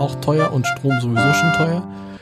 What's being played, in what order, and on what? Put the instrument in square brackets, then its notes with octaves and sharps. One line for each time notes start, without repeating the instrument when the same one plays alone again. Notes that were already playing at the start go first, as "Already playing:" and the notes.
Already playing: [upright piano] C3 F3 D4
[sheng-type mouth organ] D5
F5
F5
[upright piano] G2 G3 D4 [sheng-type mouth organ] F5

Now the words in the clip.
auch teuer und Strom sowieso schon teuer.